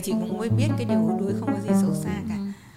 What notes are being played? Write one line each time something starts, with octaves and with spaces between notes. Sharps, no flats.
A3
F#3
A2
C#4
A3
F#3
A2
C#4
G3
D#3
F#2